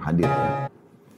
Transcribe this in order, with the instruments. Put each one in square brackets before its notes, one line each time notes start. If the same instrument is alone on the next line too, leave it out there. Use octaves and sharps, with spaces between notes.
[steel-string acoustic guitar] C#3